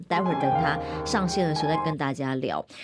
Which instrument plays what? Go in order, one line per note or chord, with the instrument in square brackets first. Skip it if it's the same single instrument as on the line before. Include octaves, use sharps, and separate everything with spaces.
[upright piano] G#3 C6
C#3 G#5
G5
D#2
F5
D#2
D#2
G#3
G#3 G5
D#3
G#5
D#4
C6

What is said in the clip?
待会儿等他上线的时候再跟大家聊。